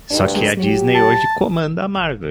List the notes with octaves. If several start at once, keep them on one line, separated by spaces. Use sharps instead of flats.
D2 G2
F#3 G4
A5